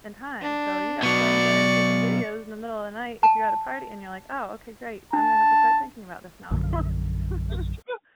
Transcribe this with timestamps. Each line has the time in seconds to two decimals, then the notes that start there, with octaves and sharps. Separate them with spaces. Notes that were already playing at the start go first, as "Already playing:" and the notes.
0.42 D4
1.03 B2 F#3 D5 C#6
3.23 A5
5.13 D4 A5
6.51 A#1 F#2 D3